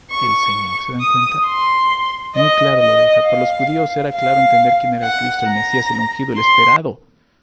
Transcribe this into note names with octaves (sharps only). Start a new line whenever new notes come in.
C#6
D#6
C6
D#5
D#5
F5
F5
F#5
A#5
C6